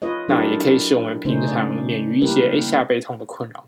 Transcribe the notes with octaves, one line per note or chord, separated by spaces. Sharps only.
F4 B4 C#5 D#5
F#3 D4 E4 G4 A4 A#4
C#3 A3 C#4 D#4 C5
D5
G3 A#3 E4 G4 A#4 B4
A#3